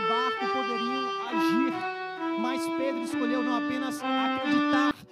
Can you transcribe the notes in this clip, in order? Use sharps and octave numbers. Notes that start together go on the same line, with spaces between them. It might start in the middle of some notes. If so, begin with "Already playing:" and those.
Already playing: A4
G4
E4
F#4
E4
D4
C4
D4